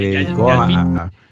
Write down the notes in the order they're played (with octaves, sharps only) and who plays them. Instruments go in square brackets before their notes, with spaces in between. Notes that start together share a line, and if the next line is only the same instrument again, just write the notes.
[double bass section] F2 C3 F3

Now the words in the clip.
le ya- dedicó ya a, al fin- a- a-